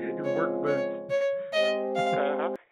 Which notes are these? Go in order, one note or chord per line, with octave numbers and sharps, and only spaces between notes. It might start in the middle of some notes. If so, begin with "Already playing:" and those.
Already playing: C#3 F3 G#3 C4 F4
C#5
C#5
C#5
G#3 C4 G4 C5 D#5
F5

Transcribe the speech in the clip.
In work boots. Uh-huh.